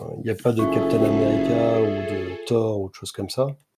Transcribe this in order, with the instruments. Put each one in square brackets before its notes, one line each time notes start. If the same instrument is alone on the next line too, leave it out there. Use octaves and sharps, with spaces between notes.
[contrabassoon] F#1 [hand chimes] F4 C#6 [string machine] G#4 A4 [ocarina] E5